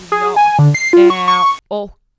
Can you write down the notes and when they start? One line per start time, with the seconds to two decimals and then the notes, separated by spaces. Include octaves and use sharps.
0.12 G#4
0.36 G#5
0.59 D3
0.74 C7
0.93 F4
1.10 C#6
1.28 C#6